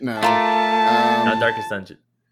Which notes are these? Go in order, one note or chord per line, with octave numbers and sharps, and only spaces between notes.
A3 F4 A#4 A5 D6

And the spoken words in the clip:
No, um, not Darkest Dungeon.